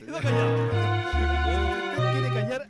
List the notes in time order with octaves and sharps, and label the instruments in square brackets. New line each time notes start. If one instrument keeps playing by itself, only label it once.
[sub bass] A#2 [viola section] D#3 B3 C#4
[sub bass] G#2 [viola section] F4 F#5
[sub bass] D2
[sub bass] B2 [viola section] G4 D#5